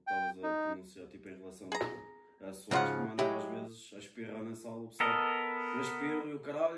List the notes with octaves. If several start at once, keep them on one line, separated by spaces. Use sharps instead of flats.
G5
D#4
G#4 A#5
G#2 C#3 F3 F#3 F4 F#5
F#3 G#3 E4 G4
B3 A4 A#4 D#5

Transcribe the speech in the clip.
estavas a pronunciar tipo em relação a suar-te, mano, eu às vezes a espirrar na sala, o pessoal, eu espirro e o caralho,